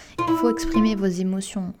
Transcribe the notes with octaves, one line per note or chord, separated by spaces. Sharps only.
F4
E4
F4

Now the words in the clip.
Il faut exprimer vos émotions.